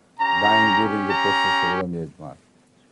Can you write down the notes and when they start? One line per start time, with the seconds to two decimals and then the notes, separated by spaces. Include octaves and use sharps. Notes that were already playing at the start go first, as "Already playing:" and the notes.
0.19 C#4 G4 A#5
1.10 A#5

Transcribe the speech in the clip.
dying during the process of Rami Ajmal.